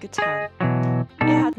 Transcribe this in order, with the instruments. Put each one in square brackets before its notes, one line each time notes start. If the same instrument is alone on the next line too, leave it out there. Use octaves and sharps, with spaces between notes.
[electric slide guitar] G#4 D#5
B2 E3 F#3
[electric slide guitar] B2 G3 A4 [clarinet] D#4